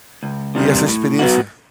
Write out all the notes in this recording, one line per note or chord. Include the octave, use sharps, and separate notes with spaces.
C#2
C3 D#3 G3
A2
F#3 B3 D#4 F#4